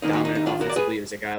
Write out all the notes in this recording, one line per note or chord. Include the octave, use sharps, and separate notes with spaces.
D#2 D#3 A#3 D4 D#4
D#4 F#4
D#4
D#4
D4 F4
F#4 A#4
D5
G#4 B4